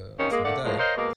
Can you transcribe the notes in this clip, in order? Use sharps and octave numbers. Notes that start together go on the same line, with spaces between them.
C3 D#3 A#3 C4 C#4
G#3 A#3
D3 A3 A#3 D5 F#5
A2 F3 F#3 G#3 A#3
A#4 C5 C#5 D#5 F5
B2 G#3 A#3